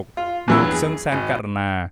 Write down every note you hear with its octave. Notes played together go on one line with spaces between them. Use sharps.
F4
E2 G2 F#3 E4 E6
G#4
G#1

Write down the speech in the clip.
6លោកសឹងសានករណា